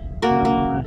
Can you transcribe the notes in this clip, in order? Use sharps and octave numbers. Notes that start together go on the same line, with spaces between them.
A#3 F#4 A#4
A#3